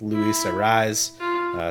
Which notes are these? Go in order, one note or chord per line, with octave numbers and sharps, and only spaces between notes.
E4
F4